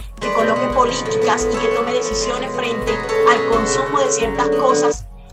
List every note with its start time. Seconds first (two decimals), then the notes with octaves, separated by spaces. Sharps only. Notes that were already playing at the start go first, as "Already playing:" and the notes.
0.21 G#3 B4 D5
0.39 B2
0.56 B3
0.72 B2
0.89 F3
1.05 A2
1.22 B3
1.38 A2
1.52 B3 A4 C#5
1.71 B3
1.87 F3
2.05 F3
2.21 G#3
2.37 B2
2.54 B3
2.71 B2
2.86 F#3 G#4 B4
3.03 B2
3.09 A4 C#5
3.20 C#4
3.31 G#4 B4
3.36 B2
3.52 G#3 F#4 A4
3.69 C#3
3.86 C#4
4.02 C#3
4.19 F#3
4.35 D3
4.52 B3
4.69 D3